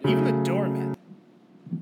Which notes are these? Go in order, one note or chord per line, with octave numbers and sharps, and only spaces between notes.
C#3 F#3 A3